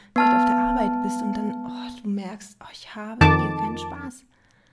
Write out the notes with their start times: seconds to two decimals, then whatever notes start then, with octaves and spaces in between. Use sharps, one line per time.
0.16 B3 A5 F6
3.21 F2 D#3 A5 D6